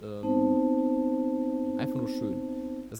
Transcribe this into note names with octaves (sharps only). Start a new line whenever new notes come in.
B3 C4 D#4 C5 A5